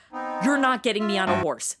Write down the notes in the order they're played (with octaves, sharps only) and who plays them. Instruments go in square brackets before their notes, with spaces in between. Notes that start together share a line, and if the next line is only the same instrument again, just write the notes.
[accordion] B3 C4 D#4
F4 E5
[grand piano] G2 F#4 [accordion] E5 G5